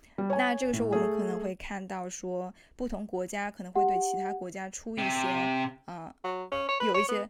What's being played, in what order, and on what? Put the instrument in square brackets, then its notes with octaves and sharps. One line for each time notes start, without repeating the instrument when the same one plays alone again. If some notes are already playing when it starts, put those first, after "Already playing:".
[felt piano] G3
C#5 G#5
A2
A3 G#4
[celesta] G4 F#5
[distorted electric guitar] C3
[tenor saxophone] F#3
C#4
C#5
B4
C#5
B3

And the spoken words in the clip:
那这个时候我们可能会看到说，不同国家可能会对其他国家出一些啊，有一些。